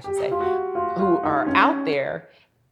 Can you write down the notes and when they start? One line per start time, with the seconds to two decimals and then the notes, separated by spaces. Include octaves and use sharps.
0.04 G4
0.31 F4
0.40 F#4
0.75 F4
0.99 F4
1.23 D#4
1.46 C#4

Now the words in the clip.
should say, who are out there